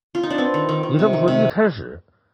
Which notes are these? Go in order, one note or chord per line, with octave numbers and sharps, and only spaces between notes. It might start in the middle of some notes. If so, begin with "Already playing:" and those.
F4
D#4
D4
B3 C4
D#3
D#3
D#3
C3
D#3
C3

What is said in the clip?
你这么说，一开始。